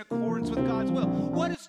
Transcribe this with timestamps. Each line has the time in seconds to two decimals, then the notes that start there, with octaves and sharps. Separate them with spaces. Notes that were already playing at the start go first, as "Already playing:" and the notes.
0.11 C3 A#3
0.27 F3
0.41 D2
0.57 C3 C4
0.72 C2
0.88 F3
1.02 A#1
1.18 A#1
1.33 F3